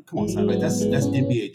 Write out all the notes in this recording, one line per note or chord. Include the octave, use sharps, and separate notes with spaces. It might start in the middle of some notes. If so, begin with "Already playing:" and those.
G#1 G#2 E3 G#3
F#3
G#3
B3
G#1 G#2 E3 G#3
B3
C#4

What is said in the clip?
come on, son, like that's that's NBA